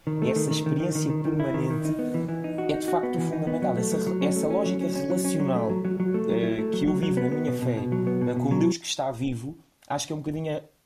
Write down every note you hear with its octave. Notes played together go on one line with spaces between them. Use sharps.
D#3
A3
D#3
D#3
D#3
D#3
D#3
D#3
D#3
E4
D#3
D#3
D#4
B3
E3
E3
D#4
F#4
D#4
F#4
B3
E3
D#4
B3
F#3
A3
F#3
F#3
C#4
A3
C#4
F#3
C#4
C#4
F#3
C#4
F#3
A3
F#3
F#3
F#3
A3
F#3
E4
A3
F#3
F#3
F#3
B3
B3
B2
B2
B2
F#3
B3
B2
B2
F#3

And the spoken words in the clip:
essa experiência permanente, é de facto fundamental. Essa, essa lógica relacional uh, que eu vivo na minha fé uh, com Deus que está vivo, acho que é um bocadinho